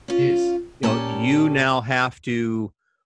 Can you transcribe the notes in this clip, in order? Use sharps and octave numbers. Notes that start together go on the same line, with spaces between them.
C#4 F4
A#2 C#4 G4 A5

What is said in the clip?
Yes. You know, you now have to